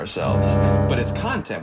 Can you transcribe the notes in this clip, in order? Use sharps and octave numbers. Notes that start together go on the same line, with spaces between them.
C#2 G2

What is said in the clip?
ourselves. But it's content.